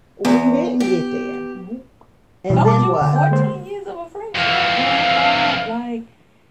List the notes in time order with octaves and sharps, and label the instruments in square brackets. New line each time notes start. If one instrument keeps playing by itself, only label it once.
[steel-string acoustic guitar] E2 [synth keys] B3
[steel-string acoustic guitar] G4
[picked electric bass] B2 G3 [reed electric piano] E3
[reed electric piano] A5 D6
[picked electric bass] D3
[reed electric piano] G5
G#3 A#3 C5
[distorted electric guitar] F2 E3 [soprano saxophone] F5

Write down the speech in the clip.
we didn't get there. And Told then you, what? Fourteen years of a friendship, and I thought like,